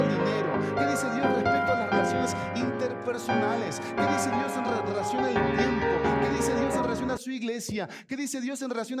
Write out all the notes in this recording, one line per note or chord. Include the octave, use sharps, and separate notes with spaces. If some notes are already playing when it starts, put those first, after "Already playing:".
Already playing: G#2 D#3 G#3 C4 C#5
A#4
C5
G#2 D#3 G#3 C4 G4
F5
G2 F3 G#3 C4 G5
F5
F5
G2 F3 G#3 C4 G5
A#2 G#3 C#4
A#2 G#3 C#4 G5
G#2 G3 C#4 F5
G5
F5
G#5
G#2 G3 C#4 G5
G#4
G#4
G4
D#2 C#3 G#3 C#4 G4
G4
A#4
D#2 C#3 G#3 C#4 G#4
G4
A#4
C#5
F2 C#3 G3 D#5